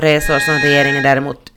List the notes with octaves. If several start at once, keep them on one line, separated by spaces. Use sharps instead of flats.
G#5 A#6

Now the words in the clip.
resor som regeringen däremot